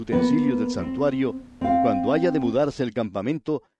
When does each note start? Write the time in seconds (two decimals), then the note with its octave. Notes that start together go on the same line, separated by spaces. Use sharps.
0.12 A#3 B3 B4
0.78 C4
1.61 C4 F5